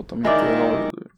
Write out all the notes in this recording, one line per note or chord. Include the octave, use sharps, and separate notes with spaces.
D#3 G#3 E4 D5